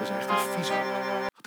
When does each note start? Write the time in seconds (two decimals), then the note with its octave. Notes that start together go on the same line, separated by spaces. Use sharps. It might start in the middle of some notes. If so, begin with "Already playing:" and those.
Already playing: C3 G3
0.29 F4 G#4
0.68 D#4 G4